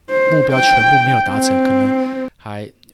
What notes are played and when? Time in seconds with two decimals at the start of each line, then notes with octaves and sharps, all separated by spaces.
0.10 C5
0.52 G5
1.29 C4